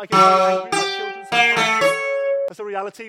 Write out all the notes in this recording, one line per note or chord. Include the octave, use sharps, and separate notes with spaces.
F#3
G4
A#3
A3
C#5